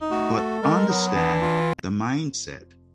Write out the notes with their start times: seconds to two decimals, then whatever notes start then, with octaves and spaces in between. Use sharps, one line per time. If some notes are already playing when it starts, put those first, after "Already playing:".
Already playing: D#4
0.11 A3 F#4
0.37 A4
0.62 G#3 A#4
0.89 F#3 B3
1.15 E3 D4
1.42 F4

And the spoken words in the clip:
but understand the mindset